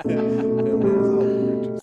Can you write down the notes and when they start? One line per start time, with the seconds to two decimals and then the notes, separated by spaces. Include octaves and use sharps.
0.04 B2 A3
0.28 B2
0.39 A3
0.50 B2
0.73 B2 A3
0.84 G3
0.96 B2
1.05 G3
1.19 B2
1.42 B2